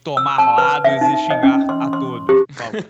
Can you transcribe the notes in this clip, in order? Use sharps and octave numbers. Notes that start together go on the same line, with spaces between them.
E6
A5
B4
E5
D#4
D#5
C#4
C6
C6
G4